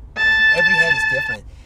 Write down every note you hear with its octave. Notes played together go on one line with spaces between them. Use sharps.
A5